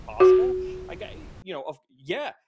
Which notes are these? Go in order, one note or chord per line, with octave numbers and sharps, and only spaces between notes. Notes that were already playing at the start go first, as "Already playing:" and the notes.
F#4